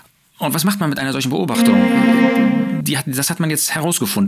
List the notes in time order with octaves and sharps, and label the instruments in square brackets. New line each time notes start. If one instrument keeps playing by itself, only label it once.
[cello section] A#3 C4